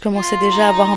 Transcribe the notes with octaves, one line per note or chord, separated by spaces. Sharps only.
F4
D#4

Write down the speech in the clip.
commençais déjà à avoir un